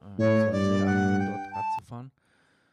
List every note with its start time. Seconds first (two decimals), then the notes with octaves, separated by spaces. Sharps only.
0.18 A2 C#5
0.51 G2 D5
0.86 F#5
1.19 G5
1.53 A5